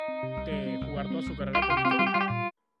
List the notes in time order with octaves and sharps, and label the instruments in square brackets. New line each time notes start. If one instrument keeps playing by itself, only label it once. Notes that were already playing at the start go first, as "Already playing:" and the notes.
Already playing: [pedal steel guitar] D#4
[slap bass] C4
C3
C2
G3
C4
C2
G3
C4
C2
G3
[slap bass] C2 [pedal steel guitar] F4
[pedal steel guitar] G4
[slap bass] C3 [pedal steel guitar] F4
[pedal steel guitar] G4
[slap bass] C4 [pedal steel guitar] F4
[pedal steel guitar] G4
[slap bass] G3 [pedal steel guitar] F4
[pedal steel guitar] G4
[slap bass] G3 [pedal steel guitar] F4
[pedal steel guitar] G4
[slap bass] A#2 [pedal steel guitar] F4